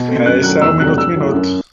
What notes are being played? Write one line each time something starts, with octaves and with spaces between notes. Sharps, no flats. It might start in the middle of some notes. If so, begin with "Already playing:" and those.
Already playing: B2
A3 C4
F#2 F#6
F#3 A3 F#6
E2 E6
C3 F#3 A3 D4 F#6
G2 E6
F#3 A3 E4
F#2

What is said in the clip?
é, esse era o Minuto Minuto.